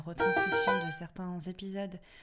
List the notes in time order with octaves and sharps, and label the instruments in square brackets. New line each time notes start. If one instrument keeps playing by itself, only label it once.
[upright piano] A#4 [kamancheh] G5
[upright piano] G4
A#4
B4